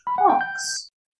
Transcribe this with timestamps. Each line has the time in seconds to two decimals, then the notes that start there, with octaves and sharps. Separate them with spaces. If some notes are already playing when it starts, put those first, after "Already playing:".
0.07 B5
0.18 F#5
0.29 G5
0.41 G6